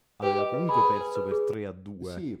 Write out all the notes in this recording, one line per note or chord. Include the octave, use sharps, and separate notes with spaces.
G4 B4
D#5
B4
G#4 B5
B4
B4
B4
G#4